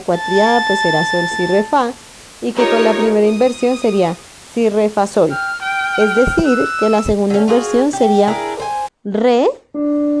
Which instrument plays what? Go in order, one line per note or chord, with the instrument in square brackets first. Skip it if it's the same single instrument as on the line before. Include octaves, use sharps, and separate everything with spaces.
[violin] A5 A6
[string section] D#4 F4 G4 A#4 C#5
D#6
[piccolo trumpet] G5 [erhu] F6
[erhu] G5 [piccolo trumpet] F6
[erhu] E6 [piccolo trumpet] F#6
[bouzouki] D3 C#4
F4 F#4 G#4
G4
D4 E4 G#4 A#4
C5 G#5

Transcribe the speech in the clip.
cuatriada pues era sol, si, re, fa y que con la primera inversión sería si, re, fa, sol. Es decir, que la segunda inversión sería re,